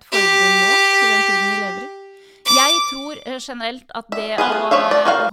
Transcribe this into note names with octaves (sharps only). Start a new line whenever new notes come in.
G4
D6
E5
B3 F4 G#4
G#4
F3 C#5 E5 F5
D5
D#3 F#4 F5